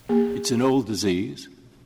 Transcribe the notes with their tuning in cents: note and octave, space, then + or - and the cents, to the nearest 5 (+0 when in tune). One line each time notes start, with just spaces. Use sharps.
A#3 +0 G#4 -45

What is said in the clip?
It's an old disease.